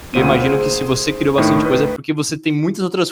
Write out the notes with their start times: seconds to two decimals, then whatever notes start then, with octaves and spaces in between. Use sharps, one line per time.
0.14 D2 A#2 C5 D#7
0.42 G#4 C5
1.38 A2 D#3 D4
1.65 B4